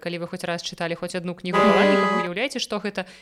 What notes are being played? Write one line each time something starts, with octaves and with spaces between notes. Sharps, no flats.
G3 G#3 G#4 D5 G#5 B5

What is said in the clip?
Калі вы хоць раз чыталі хоць одну кнігу паланіка mm -hmm. вы уяўляеце што гэта.